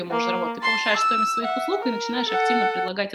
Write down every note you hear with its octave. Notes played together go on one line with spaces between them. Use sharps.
A#3
A5 C6
E6
E5 F#5
A#4
A4 F#5